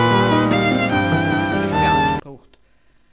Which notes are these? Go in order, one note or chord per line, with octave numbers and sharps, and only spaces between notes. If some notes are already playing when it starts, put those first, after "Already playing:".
Already playing: A#2 B4
G3
D#4
G3 F5
C4
G2 G5
E3
G2
G3
D#2 A5
C#3